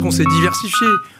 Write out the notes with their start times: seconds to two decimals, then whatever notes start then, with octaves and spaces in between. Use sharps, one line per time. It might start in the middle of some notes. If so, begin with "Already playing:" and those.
Already playing: F#2 E3 C4
0.26 C#6 E6
0.74 D#6 F#6
0.86 D#6 F#6